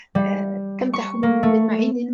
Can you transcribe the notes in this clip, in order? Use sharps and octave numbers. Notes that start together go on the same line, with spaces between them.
G3
C#6
A#3
A3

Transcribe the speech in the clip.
آه، تمتح من من معين